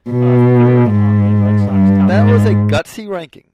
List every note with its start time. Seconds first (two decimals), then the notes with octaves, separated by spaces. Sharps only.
0.11 B2
0.91 G#2
1.71 G2
2.13 G#2